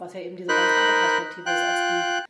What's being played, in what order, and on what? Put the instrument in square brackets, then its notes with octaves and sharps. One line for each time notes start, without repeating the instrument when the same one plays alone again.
[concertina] D#4 A#4 C5 B5 F#6
F4 G5 F#6